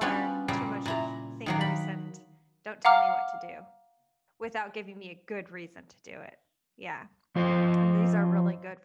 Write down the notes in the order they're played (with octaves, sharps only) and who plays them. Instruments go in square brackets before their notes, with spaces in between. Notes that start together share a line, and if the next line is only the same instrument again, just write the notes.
[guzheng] G3 B3 C#4 D4 F4 F#4
A#2 C#3 G3
A#2 E4 A#5
D#3 F#3 A#3
B5
[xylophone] F5 F#5 A#5 D6 F6
[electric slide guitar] F3 F4 C5 D#5